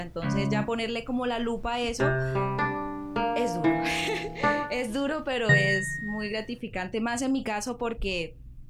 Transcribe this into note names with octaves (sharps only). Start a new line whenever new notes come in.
C#2
C3
G3
D4
A#3
E3
D4
C#3 E3 A#6